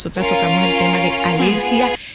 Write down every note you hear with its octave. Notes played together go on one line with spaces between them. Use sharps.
C#4 F4 A#4 F5
B3 F4 G#4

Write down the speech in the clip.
nosotras tocamos el tema de alergia